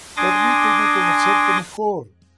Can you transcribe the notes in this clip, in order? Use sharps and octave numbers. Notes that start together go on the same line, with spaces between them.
D4 G#5 C6 D6 D#6 A#6